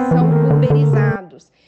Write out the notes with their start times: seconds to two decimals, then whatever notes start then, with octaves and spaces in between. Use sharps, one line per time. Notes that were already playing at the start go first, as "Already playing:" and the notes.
Already playing: B3 C4
0.11 E3
0.21 A3
0.31 D#3 A#3
0.51 D3
0.70 D3 A3
0.81 A#3
0.90 C#3 A3